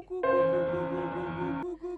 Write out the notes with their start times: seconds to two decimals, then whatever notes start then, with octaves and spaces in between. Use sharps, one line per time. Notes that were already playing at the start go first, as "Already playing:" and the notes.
0.23 C#3 C5
0.38 E3
0.53 F1
0.67 E2
0.82 C#3
0.97 E3
1.12 F1
1.26 E2
1.41 C#3